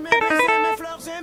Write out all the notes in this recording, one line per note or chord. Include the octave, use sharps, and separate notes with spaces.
A#4
A4
D#4
B4
A4